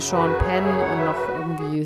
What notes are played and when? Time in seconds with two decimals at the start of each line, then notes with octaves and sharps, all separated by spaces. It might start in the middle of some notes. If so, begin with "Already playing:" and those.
Already playing: F#2 C#3 F#3
0.13 F#4 B4
0.38 G#4 C#5
0.53 E5
0.63 G#4 C#5
0.80 C#5 F#5
0.97 B4 E5
1.14 F#4 B4
1.30 F#4
1.48 F#4
1.58 G#4